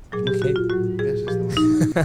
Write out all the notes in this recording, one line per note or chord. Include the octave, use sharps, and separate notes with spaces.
A#2 F#3 G#4
G4
F#4
F4
A2 F#3 F#4
G#4
A#2 F3 G4
D#4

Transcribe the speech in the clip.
es muy heavy. Mira, se está